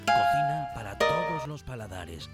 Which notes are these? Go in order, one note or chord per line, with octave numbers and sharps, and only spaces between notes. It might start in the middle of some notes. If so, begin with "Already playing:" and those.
F5 G#5
A#4 D5 D#5 D#6